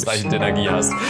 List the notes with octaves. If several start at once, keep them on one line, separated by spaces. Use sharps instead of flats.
G2 D#3 D#7
F1 D3 G#3 D5
E1 C#3 D6 F#6
C#6 E6 C7 D7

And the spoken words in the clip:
ausreichend Energie hast.